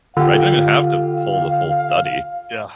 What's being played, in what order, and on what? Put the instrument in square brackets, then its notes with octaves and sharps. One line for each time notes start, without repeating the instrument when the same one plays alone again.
[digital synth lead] D3 [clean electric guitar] F4 G4 [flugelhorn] F5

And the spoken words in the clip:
right? You don't even have to pull the full study. Yeah.